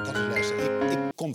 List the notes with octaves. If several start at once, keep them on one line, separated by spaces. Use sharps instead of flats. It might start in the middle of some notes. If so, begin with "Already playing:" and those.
Already playing: G#2 F6
G#3 F#6
G#3 C7
C4
C#3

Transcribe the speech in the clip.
dat is les. Ik, ik kom